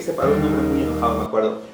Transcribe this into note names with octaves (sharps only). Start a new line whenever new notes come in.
D#2 G3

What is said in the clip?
Se paró un hombre muy enojado, me acuerdo.